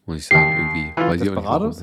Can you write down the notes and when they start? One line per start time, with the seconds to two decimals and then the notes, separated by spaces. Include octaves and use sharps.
0.31 D#2 G4 C7
0.97 E3 F4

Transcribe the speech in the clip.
muss ich sagen, irgendwie. Weiß ich auch nicht Desperados?